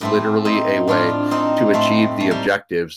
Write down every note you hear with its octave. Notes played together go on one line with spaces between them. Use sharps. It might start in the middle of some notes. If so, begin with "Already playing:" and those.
A2 A3 C4
C4 D#4
A2 D4 F4
C4 D#4
A2 A3 C4
A3
G3 A#3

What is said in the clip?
literally a way to achieve the objectives